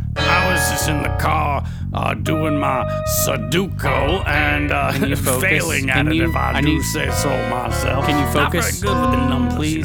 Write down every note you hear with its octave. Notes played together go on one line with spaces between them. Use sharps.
D3 C#4 D#4
D#5
D#2 C3 E3 F#4 G4
A#5
D4 D#4 F#4 B4 C5
B5
B4 C5 D#5 F5 F#5
C#4 F4 C5 E5 C#6
A#3 E4 F#4 D5 B5 C#6
B3 C5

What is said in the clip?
I was just in the car uh, doing my Sudoku and uh, failing at Can it, you- if I, I do need- say so myself. Can you Not focus? very good with the numbers. you Please?